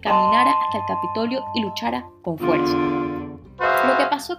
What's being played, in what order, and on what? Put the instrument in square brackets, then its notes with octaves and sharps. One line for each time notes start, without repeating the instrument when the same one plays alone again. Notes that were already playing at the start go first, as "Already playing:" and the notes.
[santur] D#5 A5 C6
[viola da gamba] E2 D3 D4 [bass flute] F4
[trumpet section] F#4 G#4 B4 C5 E5 F5